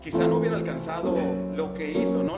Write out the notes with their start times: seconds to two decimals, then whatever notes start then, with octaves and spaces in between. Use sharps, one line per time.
0.13 E3 A3 C4 F4
1.03 F#3 A#3 C#4
1.95 F#3 A#3 C#4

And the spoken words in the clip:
Quizá no hubiera alcanzado lo que hizo, ¿no?